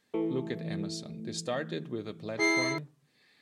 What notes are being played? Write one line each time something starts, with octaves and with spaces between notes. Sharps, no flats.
E3 A3
E4 G#4 C7